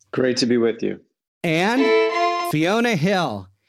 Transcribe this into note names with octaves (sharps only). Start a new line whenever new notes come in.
E4 A4
F4 C6